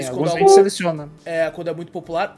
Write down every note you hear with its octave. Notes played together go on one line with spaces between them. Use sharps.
G4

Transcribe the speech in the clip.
Isso, Alguns a gente seleciona. É, quando é muito popular.